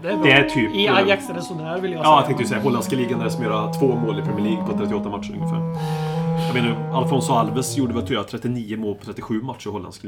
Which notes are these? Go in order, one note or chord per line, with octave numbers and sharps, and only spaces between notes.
D#4
D#4
C#4
B3
G#3
F#3
E3
D#3
F#3
G#3
F#3
G#3
E3
D#3
E3
D#3
E3
D#3
A#2
F#2